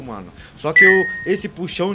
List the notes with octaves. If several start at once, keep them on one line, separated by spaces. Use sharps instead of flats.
B6
A6
A#6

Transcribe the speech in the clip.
mano. Só que eu, esse puxão